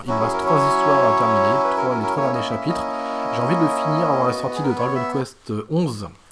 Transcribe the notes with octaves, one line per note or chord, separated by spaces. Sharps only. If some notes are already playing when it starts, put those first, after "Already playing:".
F#3 C#4 E4 F#4
G#4
A#4
C#5
B4
A#4
A#4
A#4
A#3 C#4 E4 C#5
D#5
E5
D#5
B3 F#4
F#4
G#4
A#4
B4
C#5
E5